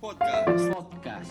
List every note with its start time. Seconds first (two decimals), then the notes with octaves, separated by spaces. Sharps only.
0.21 F5
0.33 E5
0.47 F3 D5